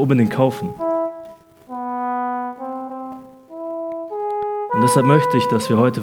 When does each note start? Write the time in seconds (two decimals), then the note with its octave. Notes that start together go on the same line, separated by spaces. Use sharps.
0.18 G#4
0.79 E4
1.70 B3
2.59 C4
2.90 C4
3.50 E4
4.11 G#4
4.70 B4
5.01 B4
5.61 C5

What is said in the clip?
unbedingt kaufen. Und deshalb möchte ich, dass wir heute